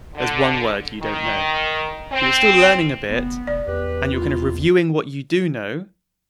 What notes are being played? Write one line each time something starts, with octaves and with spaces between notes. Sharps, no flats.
D3
D#3
C4
F1 B3
F1 D5
E2 G4 B4
C2 E4 F4